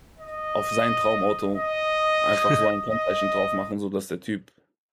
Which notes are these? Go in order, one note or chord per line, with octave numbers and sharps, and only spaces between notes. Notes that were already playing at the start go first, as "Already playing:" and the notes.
D#5
D#5
D#5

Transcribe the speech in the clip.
auf sein Traumauto einfach so ein Kennzeichen drauf machen, so dass der Typ